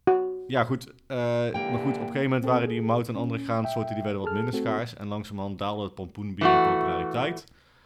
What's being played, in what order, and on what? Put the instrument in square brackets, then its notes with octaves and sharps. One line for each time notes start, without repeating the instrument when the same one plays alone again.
[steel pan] F#4
[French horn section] D3 E3 G4 [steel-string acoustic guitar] A#3 G5
[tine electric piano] B3 C4 A4
A#2 G#4 A4
C#4
E5 G5
G#4 A4 A5 F6
A3 C4 F#4 A4
[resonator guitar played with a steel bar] E3 A3 F#4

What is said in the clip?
ja, goed. eh, maar goed, op een gegeven moment waren die mout en andere graansoorten die werden wat minder schaars. En langzamerhand daalde het pompoenbier in populariteit.